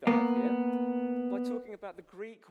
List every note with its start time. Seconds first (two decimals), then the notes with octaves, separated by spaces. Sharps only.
0.07 A#3 B3